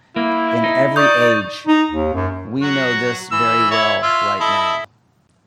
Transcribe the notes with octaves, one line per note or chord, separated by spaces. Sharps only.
A#3 E4
D#4
D5 C#6 D#6 G6
D#4
D#2
F#2
F#3 F#4
E3 E6
E4 C#5
F4 E5
E4 A4 D#5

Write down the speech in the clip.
In every age, we know this very well right now.